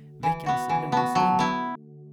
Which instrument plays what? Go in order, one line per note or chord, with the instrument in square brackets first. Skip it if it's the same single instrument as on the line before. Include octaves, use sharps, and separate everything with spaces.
[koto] E3 [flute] G#5
[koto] B3 F#4 [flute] F#5
[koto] E3 [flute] G#5
[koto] B3 F#4 [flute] A5
[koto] F#3 [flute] A5
[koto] B3 E4